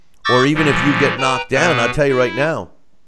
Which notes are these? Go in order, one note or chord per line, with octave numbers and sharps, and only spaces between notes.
C#6 D6 E6 G6 A6 A#6
A#2 E3 F3 G3
B4 G5 A#5
B2 B3 B4
E4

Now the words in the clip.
or even if you get knocked down, I'll tell you right now,